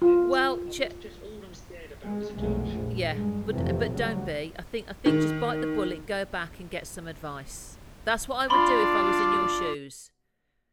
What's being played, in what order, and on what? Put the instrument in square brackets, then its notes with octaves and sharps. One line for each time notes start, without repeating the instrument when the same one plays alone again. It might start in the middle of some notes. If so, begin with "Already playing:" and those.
[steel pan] F4
[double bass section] G#3
F1 B1 G#3 A3
A#1
G2 G#3
F2 A2 C3 E3
D2 C#3 F#3 G3
[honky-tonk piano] D#3
[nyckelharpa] D4 F4 [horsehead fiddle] D5 [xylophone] B5 C6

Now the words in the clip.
And Well, ch- just, just all I'm scared about is a judge. Yeah, but but don't be. I think I think just bite the bullet, go back and get some advice. That's what I would do if I was in your shoes.